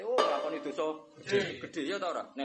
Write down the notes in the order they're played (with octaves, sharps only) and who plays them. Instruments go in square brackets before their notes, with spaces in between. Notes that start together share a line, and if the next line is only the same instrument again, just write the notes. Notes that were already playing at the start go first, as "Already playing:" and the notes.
[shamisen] A4 C5 D5